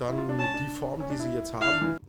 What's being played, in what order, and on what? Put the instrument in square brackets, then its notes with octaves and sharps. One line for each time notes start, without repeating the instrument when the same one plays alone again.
[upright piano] E4
F4
D4
[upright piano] C#4 [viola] A5
[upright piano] D4
C#4
D4
E4
[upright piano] E4 [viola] F5
[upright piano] D4
E3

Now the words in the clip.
dann die Form, die sie jetzt haben,